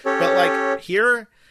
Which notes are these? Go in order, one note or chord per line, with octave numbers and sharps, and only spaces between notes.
C#4 G4 A4 C#5